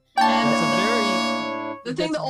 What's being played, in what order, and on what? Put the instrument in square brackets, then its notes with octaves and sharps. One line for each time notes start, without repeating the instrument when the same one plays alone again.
[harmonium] A2 D4 E4 [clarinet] A#3 [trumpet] C#5 [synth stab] G5 A5